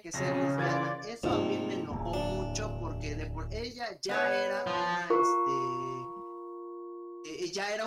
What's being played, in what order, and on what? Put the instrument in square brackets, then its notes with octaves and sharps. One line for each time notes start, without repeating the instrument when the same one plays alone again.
[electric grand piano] B1 F2 A#6 [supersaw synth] C#3
[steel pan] C#3 F4 A#4 [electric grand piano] E3 G#6 A6 [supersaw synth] D5
[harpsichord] A#1 G#2 [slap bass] C3 A3
[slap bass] D1 E2 A#3
[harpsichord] D4
[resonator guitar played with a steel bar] B3 B4 C#5
[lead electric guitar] F3
[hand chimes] F4 A#4 C#6